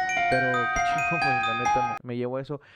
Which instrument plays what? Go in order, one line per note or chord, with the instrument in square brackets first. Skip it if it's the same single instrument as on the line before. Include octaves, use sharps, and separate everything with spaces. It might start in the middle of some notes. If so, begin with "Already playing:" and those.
Already playing: [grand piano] F#5 [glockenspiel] A#6
[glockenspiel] D7
[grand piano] F5
[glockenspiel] G6
D#6
[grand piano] F5 [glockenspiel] C7
[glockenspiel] D#7
[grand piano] G5 [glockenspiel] G#6
[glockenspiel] D#6
[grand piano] G#5 [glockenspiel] C7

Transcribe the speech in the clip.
pero qué chingón, güey, la neta, me, me llevo eso.